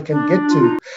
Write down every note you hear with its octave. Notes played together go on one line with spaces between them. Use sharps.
D4
F4
D#4